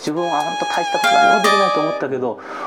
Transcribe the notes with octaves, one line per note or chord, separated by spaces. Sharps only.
G#5
F5
D5 D#5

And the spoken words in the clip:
自分は本当大したこと何もできないと思ったけど